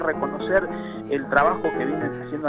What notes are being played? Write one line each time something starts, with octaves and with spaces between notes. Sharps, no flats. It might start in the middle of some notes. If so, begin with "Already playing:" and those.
Already playing: A2 F#4
F3 G#3
G#4
A2 A4
F3 G#3
A2
E3 G#3
A4
A2 G#4
G#4
E3 G#3 G4
F4
B2 F#4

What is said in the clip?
reconocer el trabajo que vienen haciendo